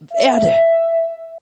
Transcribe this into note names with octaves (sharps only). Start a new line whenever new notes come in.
E5